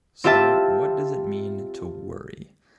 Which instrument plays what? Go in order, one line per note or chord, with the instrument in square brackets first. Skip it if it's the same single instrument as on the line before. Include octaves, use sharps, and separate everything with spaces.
[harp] C4 F4 G4 E5 A5